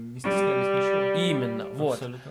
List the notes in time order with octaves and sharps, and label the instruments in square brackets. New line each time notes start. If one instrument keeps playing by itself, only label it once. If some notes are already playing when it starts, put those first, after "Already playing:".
[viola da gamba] G3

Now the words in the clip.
не стеснялись ничего. Именно, вот. Абсолютно